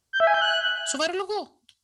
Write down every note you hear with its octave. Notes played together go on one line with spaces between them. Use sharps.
G6
E5
G#5
G6
F#6